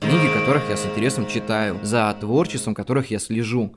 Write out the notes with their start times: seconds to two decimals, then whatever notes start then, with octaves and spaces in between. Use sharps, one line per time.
0.02 G#2 D#3 A#3